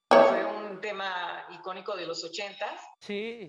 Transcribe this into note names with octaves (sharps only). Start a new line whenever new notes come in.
E4 C#5